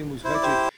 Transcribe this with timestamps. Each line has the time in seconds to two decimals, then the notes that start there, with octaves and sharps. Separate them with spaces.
0.24 E4 C5
0.34 D5
0.42 G4 C5